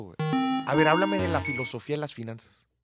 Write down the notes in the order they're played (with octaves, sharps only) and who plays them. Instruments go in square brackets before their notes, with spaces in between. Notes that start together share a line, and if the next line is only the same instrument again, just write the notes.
[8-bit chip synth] D#3
C4
D#4 A#5
F#2
C#7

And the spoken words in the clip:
güey. A ver, háblame de la filosofía en las finanzas.